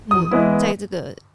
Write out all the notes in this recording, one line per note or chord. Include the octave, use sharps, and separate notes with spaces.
D#6
E3 G#3 B3 E4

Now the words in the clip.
我在这个